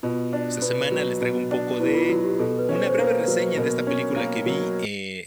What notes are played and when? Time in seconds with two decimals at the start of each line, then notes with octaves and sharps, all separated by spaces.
0.03 B2 F4
0.33 D4
0.62 B3
0.92 F#3
1.21 B2
1.51 D4
1.80 B3 E4
1.95 F4
2.09 F#3 F#4
2.25 G4
2.39 B2 A4
2.59 B4
2.69 C#4
2.78 C5
2.89 C5
2.98 A#3 B4
3.28 F#3 B4
3.57 B2 A#4
3.87 C#4
4.16 A#3
4.46 F#3